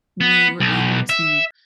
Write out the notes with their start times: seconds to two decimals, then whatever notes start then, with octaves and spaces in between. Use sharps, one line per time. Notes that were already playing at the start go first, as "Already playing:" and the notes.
0.21 B3
0.60 B1
1.09 E5